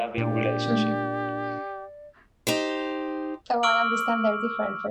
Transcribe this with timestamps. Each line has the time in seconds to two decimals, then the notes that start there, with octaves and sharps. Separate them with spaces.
0.18 A#2 D4 G4 D5
2.47 D#4 G4 C5
3.63 C#6 D6 E6 F6 D7 F#7